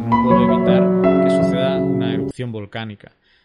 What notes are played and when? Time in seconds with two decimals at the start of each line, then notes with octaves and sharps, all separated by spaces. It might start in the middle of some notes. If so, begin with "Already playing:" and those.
Already playing: A#2
0.12 B5
0.30 F#3 C#5
0.49 E5
0.66 F#3 D5
1.03 C#3 E5
1.39 F#3 E5
1.76 C#3
2.13 G3